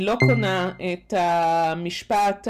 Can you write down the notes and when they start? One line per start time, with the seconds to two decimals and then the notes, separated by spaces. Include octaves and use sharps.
0.20 C3 C7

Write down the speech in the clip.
לא קונה את המשפט